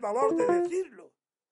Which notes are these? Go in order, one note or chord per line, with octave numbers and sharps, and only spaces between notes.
A4
E4
B4
F4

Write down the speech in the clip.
valor de decirlo.